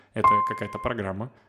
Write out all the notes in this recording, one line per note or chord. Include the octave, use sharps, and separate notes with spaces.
C6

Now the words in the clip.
Это какая-то программа,